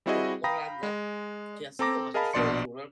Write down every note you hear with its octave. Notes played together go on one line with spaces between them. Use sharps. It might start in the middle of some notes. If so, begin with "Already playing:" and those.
G3 C4 E4 F#4 G#4 D#5
F5 G5 A#5 B5 D#6 A#6
G#3
C4 A4 A#5 D6 A#6
G#4 A#4 D#5 F5 A5 B5
A#1 B2 D4 D5 C6 C#7